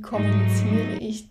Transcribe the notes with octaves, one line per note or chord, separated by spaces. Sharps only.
G#2 F#3 A3 D#4
D#4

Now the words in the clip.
kommuniziere ich